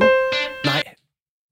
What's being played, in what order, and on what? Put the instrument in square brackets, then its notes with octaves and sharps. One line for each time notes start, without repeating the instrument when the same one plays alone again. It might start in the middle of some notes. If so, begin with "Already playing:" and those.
[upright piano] C5
[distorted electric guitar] D4
D4